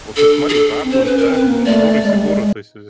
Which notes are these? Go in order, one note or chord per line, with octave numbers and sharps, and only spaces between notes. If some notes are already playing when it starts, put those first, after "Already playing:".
D4 A4
G#4
A4
C4
C#4 C5
C#4 B4
A#4
C4 B4
A#3
A3 D5
G#3
G3
G#3